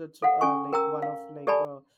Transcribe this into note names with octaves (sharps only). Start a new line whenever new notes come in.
A4 F5 F#5
C#4 A4 G#5 C#6
A#4 G5 A#5 E6
F5
G4 A4 D5 G#5 A5 B5